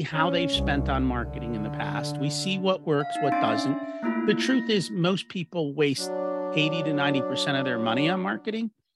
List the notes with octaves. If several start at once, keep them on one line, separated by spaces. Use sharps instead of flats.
C#4
C2
D3
F5
D#4
C#4 D4 C6 A6 D7
E5
A3 A#3 E4 F4
A#6
F#3 D4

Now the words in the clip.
how they've spent on marketing in the past. We see what works, what doesn't. The truth is, most people waste 80 to 90% of their money on marketing.